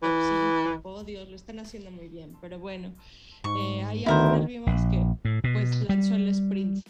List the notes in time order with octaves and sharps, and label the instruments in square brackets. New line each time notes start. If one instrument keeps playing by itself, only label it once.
[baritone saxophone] E3
[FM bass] G#2 [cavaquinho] C#6
[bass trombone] D2 [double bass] D#3 [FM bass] B3 [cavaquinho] E4 A#4 C5
[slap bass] A#1
A2
B2
G3